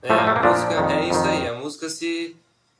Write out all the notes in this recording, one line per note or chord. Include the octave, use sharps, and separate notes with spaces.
A2 F3 A3
A#3
A3
A#3
A#2 F3 D4
F2 D#3
F2 D#3